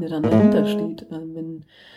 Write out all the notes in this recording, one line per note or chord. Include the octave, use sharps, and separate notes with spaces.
A#2
A2
G#3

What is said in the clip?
der dann dahinter steht. Äh, wenn,